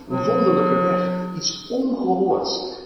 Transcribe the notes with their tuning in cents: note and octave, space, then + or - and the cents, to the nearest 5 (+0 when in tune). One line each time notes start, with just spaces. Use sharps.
F#3 -40